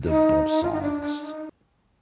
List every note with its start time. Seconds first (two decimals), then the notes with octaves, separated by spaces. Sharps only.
0.03 D#4
0.63 F4
0.72 D#4
0.81 D4
1.01 D4
1.21 D#4